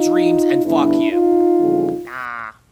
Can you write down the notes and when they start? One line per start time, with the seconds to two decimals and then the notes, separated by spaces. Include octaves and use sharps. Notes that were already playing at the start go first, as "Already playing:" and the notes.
Already playing: D#4 F4
0.64 G2 D3 G3 B3 D4 E4
1.11 D#4 F4
1.58 F2 C#3 E3 G3